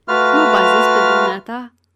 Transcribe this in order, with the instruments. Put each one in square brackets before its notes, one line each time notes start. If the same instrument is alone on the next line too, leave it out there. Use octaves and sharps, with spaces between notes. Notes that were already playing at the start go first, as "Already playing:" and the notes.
[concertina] A3 F4 F#4 B4 F5 F6